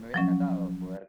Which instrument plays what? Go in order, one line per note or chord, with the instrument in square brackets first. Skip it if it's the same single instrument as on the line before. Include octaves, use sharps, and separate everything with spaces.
[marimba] F3 F#3 C#4